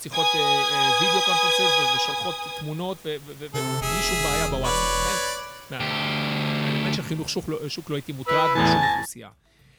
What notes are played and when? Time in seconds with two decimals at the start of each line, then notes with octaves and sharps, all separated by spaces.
0.13 B4 G#5 D#6 G#6
3.54 C3 A4
3.81 E1 G#4 E5
4.64 B4 C#5 D5
5.80 D2 G4
8.28 B4 B5 E6
8.55 E2 A2 E3 G#5 A5
8.82 A6 A#6